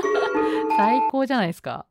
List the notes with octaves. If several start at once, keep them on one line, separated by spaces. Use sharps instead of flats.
F4 G4 G#4 C#6
B4
D#4 A4
A5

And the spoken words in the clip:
最高じゃないですか。